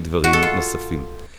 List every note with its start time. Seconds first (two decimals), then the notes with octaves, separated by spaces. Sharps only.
0.24 F#4
0.33 A4
0.43 F4